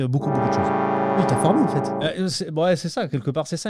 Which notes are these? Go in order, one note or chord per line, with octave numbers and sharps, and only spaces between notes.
A2 C#3 G3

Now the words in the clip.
euh, beaucoup, beaucoup de choses. Oui, il t'a formé en fait. Euh, c'est ouais, c'est ça, quelque part, c'est ça.